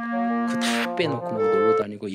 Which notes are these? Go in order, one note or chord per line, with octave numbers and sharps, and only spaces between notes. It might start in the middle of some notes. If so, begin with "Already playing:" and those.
Already playing: A#3
F#3
A#2
F3
A#2
F3
A#2
F3
A#2 A4
F3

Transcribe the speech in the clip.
거. 그다 빼놓고 막 놀러 다니고